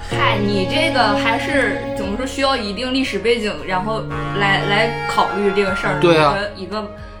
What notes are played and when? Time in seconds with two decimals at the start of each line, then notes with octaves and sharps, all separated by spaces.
0.12 A#2 A#3 C#4
3.71 D3
4.10 A#2 C#6
4.60 A#4 G#5
5.28 A2 F#4 F5
5.84 D3 A5